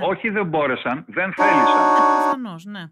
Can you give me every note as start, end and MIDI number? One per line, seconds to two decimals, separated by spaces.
1.38 2.32 62
1.38 2.32 63
1.38 2.32 66
1.38 2.32 73